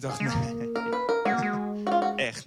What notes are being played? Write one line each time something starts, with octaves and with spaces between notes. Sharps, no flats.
G#4
G#3
A#3
A#4
B4
A#4
G#3 F#4
A#3
G#3
F#4
F4
F#4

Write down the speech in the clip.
dacht, nee, echt